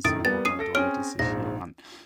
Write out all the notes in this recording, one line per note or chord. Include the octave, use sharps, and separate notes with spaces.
F#2 A2 D#3 D#6 A6 D7
G3 A#3 B3 A6
C#4 D#6 C7 D#7
A4 A#6 D7
C4 C#4 G#4 C#5 F6 D7
A#1 G#2 A#6